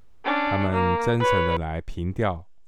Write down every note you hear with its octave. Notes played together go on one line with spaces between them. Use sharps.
C#4 D4
A#3
B4 C#5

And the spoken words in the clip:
他们真诚的来凭吊